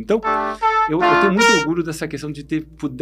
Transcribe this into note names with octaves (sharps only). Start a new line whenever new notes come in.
A3 D4 G4 A4
A4
A3 D4 F4
A#4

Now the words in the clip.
Então, eu, eu, tenho muito orgulho dessa questão de ter,